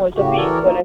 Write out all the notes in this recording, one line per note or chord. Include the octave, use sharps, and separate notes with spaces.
A2 C#3 F#4 G4
E3 F#4 A4 A#4 C#5 D5
A#3 D#4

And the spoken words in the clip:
molto piccole.